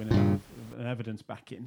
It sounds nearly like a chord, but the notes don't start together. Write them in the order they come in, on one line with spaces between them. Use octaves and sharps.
A#2 G2 C#3